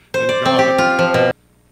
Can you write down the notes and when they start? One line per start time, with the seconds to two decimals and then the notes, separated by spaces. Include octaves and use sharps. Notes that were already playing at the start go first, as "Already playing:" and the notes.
0.14 C5
0.29 D5
0.46 C4
0.59 G4
0.78 F4
0.99 F3
1.14 B2